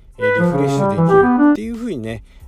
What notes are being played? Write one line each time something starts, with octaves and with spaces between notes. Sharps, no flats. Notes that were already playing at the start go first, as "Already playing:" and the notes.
B4
F3
C#3
C#3
G3
E3
G4
B3
D4